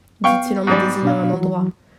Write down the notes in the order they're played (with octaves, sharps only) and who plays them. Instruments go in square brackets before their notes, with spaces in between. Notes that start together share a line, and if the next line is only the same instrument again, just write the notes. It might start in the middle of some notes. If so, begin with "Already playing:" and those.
[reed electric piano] B3 [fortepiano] F5 G5 C#6
[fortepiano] G#2 G3
[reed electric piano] B2 D4 F5
E3 F#3